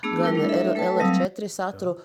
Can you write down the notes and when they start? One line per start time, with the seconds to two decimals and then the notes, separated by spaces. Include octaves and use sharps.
0.03 A3 B3 D4 G#4 A5 E6
0.23 G3 E4 A#4
0.35 A3 D4
0.49 A4 E5
0.75 A3 A4 B4 G5 A5
1.00 F#3 G3 C4 F5 D#6 E6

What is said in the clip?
gan LR4 saturu.